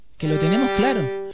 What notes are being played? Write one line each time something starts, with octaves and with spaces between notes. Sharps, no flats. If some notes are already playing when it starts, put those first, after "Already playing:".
G3 G4